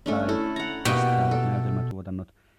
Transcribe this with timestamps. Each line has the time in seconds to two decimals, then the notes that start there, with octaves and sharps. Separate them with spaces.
0.06 A3 C#4 D4
0.29 E4 A4
0.56 F#5 A#5
0.85 B2 A#3 G4 E5
1.31 A4